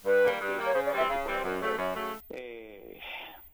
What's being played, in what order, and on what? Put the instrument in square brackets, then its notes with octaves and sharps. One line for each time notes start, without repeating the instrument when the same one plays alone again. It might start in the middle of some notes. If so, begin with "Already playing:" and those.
[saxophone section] G2 [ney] B4
[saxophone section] D#3 G3 A#3
G2
D#3 G3 A#3
[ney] C#5
[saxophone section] C#3 [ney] C5
[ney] D5
[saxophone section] E3 G3 C4 [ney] E5
[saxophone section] C#3 [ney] F5
[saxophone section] E3 G3 C4
F#2
C#3 F#3 A3
F#2
C#3 F#3 A3